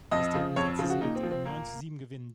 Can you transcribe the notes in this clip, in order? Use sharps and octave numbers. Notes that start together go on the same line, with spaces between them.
F2 D#5
C#3 F3
F2 C#5
C#3 F3
F#4
A#2 D#4
C4
F3
C4
A#2 A#3